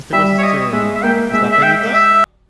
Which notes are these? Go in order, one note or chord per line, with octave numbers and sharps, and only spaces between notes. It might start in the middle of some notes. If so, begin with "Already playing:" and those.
G3 E5
C#5
D#5
G#3 E5
E5
A#3 G5
G#3 E5
E5
G5
E5